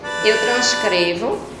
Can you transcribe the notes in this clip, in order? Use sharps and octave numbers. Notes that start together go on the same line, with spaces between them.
B4 D5 A5